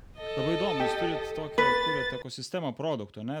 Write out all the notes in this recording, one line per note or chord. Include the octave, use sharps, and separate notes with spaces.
A4 D#5
G4
B4 A6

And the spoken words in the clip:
Labai įdomu, jūs turit tokią, kūrėt ekosistemą produktų, ne?